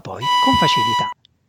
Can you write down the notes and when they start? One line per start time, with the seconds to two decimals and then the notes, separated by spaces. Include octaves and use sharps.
0.24 B5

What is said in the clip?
poi con facilità.